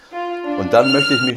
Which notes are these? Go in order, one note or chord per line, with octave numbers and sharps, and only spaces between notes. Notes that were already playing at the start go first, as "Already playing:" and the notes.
F4
D4
F6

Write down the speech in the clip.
Und dann möchte ich mich